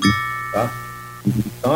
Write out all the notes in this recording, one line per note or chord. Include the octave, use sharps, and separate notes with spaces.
D6 E6 A6 A#6 C#7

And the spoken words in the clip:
Tá? Então